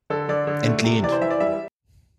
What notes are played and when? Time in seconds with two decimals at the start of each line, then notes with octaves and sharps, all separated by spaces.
0.10 D3 A4
0.29 D3 D5
0.47 D3
0.66 A3
0.84 C3
1.03 E3 D5
1.12 C5
1.21 E3 E5
1.30 D5
1.40 G3 E5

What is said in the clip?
Entlehnt.